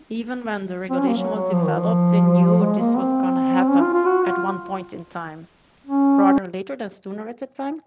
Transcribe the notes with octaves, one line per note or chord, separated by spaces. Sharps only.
C4
C#4
A#3
F#3
F#3
F3
D#3
F3
G#3
A#3
C4
C#4
F4
F4
F#4
F4
C#4